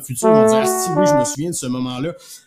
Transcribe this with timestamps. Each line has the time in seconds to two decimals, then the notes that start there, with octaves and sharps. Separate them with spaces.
0.24 A3
0.62 F#4
0.96 D4